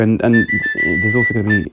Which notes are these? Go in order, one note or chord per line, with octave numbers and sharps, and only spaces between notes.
A6
B6
A6
B6
A6